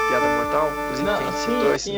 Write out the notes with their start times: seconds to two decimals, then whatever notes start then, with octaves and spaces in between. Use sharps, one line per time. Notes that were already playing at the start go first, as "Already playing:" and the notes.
Already playing: A4 D6
0.21 D4
0.49 A4
0.76 D4
1.04 A4
1.32 D4
1.60 A4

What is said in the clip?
Piada Mortal, inclusive não, que a gente sim, citou sim,